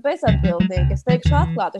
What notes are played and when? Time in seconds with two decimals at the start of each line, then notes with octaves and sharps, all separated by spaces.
0.27 C#2 C3 E3 F#3
0.44 F3 G3
0.60 F#3 G#3
0.76 C#2 C3
1.09 E3 F#3
1.25 D#2 D3 E3
1.29 C#3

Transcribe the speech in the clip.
bezatbildīgi. Es teikšu atklāti,